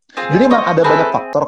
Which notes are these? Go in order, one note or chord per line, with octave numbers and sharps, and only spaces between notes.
C4 F4 G#4
C#5 D#5
C4 E4 G#4 A4 B4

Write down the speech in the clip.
Jadi memang ada banyak faktor.